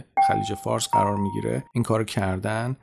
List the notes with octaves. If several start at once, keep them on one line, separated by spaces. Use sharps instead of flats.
G5
A#5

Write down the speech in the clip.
خلیج فارس قرار می‌گیره این کارو کردن.